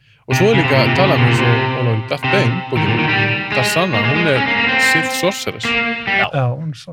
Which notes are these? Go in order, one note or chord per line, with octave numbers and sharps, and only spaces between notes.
C3
C#3
C3
A#2
C3
C#3
C#3
C3
A#2
C3
C3
D#3
A#2
D#3
G3
G#3
A#3
G#3
G#3
C#4
A#3
A#3
C4
A#3
G3